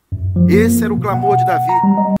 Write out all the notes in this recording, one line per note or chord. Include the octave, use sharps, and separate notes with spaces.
F#2
F3
A#3
B2
F#5
A#5
G3
D#5